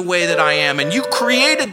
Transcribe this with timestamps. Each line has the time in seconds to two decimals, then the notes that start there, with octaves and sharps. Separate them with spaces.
0.21 D5
0.30 A4 C5
0.81 B4 D5
1.04 B4
1.14 C5
1.24 D5
1.33 C5 E5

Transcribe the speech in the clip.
way that I am, and you created